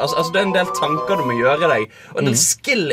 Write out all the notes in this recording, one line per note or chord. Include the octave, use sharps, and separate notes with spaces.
B3 C6
B3
B3 B5
A5
B3
A5
C6
F#3 D6
C6
C3
D6
B2 C6
B5
C6
D6
C6